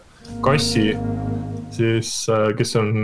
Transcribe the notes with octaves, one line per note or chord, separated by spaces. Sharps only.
G#1 A#3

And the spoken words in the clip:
kassi, siis, kes on